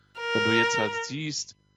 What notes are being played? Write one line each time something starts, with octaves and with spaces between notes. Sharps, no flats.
A#4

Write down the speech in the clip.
wenn du jetzt halt siehst,